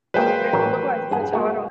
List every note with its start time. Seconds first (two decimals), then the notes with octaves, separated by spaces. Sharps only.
0.14 F#3 G#3 A#3 B4 C5 G5
0.53 A1 F#3 A#4
1.11 G2 G#4 F#5
1.33 G#3 A#3 F#4